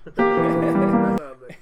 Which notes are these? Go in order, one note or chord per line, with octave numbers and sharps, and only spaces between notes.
A#3 G4
E3
E3
G3
A#3